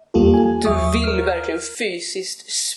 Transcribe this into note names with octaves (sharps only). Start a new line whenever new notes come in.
E2 G3 A#3 F4 G4 A4
G#5
D#2 F#3 E5 C#6 D#6
A#4 F6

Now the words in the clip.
du vill verkligen fysiskt